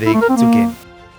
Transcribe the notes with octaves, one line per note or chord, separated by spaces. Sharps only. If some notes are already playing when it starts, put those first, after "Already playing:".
E4
A3
A#4
C4
A#3